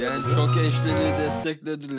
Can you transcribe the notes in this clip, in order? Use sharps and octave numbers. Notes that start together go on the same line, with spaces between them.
E6
B2
D#6
C#4
F#2
G5
A#3